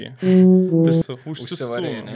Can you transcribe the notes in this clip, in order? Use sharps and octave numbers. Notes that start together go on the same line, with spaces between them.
F#3
E3